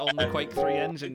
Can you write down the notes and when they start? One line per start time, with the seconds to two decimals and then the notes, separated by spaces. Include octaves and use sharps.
0.19 G#3 F4 A#4 D#5 E5
0.56 C#4 G#4 C#5 F#5 G5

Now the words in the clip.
on the Quake 3 engine.